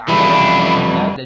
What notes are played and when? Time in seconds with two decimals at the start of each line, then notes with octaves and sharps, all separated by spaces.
0.08 F2 C#3 E3 G3 A3 D4 B5